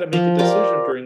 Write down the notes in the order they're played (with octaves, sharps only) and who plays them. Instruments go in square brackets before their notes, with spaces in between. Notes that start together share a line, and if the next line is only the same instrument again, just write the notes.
[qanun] F3
F4 G4 A#4 D5